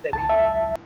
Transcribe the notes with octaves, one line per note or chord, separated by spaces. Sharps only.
C#2 A5
E5